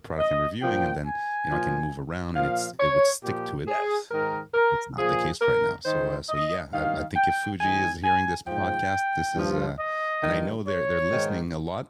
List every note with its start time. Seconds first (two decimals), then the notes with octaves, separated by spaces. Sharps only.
0.18 D#5
0.62 A#2 F3 G5
1.06 G#5
1.49 A#2 F3
2.36 A#2 F3 F5
2.80 C#5
3.23 A#2 F3 G4
3.67 G#4
4.11 G#2 D#3 A#4
4.54 A#4
4.99 A#2 F3 G#4
5.41 A#4
5.85 G#2 D#3 C5
6.29 D#5
6.72 G2 D#3 F5
7.16 G5
7.60 G#2 D#3 G#5
8.04 G#5
8.47 G#2 F3 G5
9.35 G2 F3
9.78 D#5
10.23 G2 D#3
10.66 C#5
11.10 G#2 D#3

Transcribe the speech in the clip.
product I'm reviewing, and then you know I can move around and it's it would stick to it. Yes. Uh, it's not the case right now. So, uh, so yeah, I, I, think if Fuji is hearing this podcast, this is, uh, and I know they're they're listening a lot